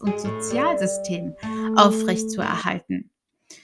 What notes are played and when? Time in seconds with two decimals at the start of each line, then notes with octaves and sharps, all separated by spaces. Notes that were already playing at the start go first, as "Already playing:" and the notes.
0.07 G#3
0.25 A2
0.50 G3
1.43 A3
2.42 D#3